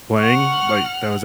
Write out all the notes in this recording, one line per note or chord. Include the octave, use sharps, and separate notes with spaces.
F#5 C#6 F6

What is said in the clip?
playing like that was